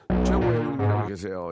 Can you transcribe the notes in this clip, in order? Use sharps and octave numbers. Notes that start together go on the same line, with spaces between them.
B1
A#2
G#2